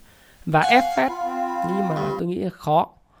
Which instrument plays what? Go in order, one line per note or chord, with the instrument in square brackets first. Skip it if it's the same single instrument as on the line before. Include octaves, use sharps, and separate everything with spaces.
[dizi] F5 [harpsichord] F#5 G#5 C#6
[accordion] F4 [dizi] B5
[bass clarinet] C4
[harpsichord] G2 [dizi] B5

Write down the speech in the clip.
Và ép Fed nhưng mà tôi nghĩ là khó.